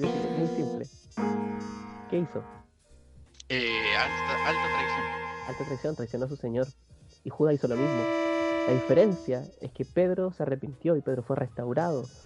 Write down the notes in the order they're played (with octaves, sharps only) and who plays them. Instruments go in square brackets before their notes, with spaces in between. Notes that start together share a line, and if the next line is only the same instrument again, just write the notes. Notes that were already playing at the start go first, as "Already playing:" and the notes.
[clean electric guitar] F3 A#3 B3
[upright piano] G#2 A#3 G#4
[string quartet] E2 A#4 C5 G#5 A5 C6
[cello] E4 D5